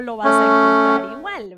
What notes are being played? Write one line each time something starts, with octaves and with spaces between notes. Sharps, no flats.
A3 C#4